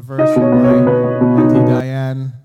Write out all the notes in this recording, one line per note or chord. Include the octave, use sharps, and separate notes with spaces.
D#4 D#5
B2
C#5
B3
C#5
B2
B2 B4
B3
B2
D#4
B2